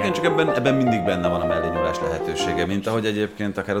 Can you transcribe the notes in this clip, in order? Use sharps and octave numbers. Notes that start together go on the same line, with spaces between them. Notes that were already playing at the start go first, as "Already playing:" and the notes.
Already playing: G2 C5
F3 B4
G4
G#4
F3 D5
D#5
G#2 F5
D#5
F3 D#5
D#5
D5
F3
C5
F3 B4
G4
G2 F4